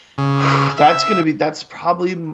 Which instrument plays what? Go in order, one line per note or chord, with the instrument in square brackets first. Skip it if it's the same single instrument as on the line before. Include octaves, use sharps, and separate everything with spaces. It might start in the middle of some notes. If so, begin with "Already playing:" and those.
[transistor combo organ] C#3
E5